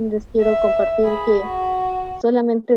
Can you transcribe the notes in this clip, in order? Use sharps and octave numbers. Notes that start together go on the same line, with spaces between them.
E5
G#4 B5
F#4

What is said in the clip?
les quiero compartir que Solamente